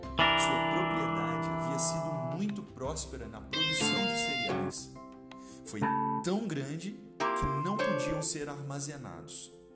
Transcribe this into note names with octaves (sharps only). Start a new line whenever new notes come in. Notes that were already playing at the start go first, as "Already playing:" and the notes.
E3 D4 A#4
C5
G#2 D3 A3 F5
A#3
G2 C#3 F#3
C#3 A3 G4 A5 B5
A#3 E4 G4 C6
D4 C5 C#5